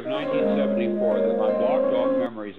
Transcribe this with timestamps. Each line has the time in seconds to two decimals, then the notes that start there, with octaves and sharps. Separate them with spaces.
0.05 D#4
0.14 C#4
0.22 C4
0.31 A#3
0.40 G#3 D#5
0.57 C#5
0.76 F4
0.94 D#5
1.11 A#3 C#5
1.29 C5
1.48 C4 D#5
1.66 C#5
1.83 C#4 C5
1.94 C4
2.04 C#4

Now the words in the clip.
of 1974 that my blocked off memories